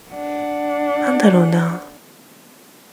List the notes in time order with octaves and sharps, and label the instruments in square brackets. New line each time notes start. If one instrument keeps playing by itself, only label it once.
[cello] D4 F#5